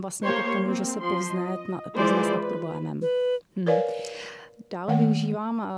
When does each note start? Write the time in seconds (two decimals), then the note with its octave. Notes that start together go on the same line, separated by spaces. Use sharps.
0.23 A#3 G4 C5 C#5 C6
0.64 A#3 C4
1.00 F3 C6
1.31 D#5
1.96 E3 F3 G#3 G#4 C5 D5
2.37 B4
3.02 B4
3.66 A#4 B4 C#5 D5 F5 G#5
4.88 D#3 A3 A#3 F#5 G5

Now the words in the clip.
vlastně jako pomůže se povznést, povznést nad problémem. Hmm. Dále využívám